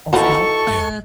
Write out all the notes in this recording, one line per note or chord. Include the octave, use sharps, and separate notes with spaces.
E3 D#4 F#4 A4 C#6